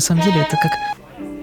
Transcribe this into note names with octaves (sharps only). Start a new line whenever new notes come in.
D#4
G#5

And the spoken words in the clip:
самом деле это как...